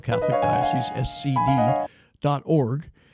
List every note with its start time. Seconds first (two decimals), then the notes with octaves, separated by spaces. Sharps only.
0.11 B4
0.21 B4 D#5
0.32 C#5 F5
0.42 G#5
0.53 F#5
0.61 F5 G#5
1.36 G#5 B5
1.47 F5 G#5
1.58 D#5 F#5
1.67 C#5 F5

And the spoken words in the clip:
Catholic Diocese, scd.org.